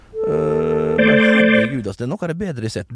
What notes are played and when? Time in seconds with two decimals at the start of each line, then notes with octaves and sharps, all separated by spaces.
0.14 A4
0.98 A3 C5 D5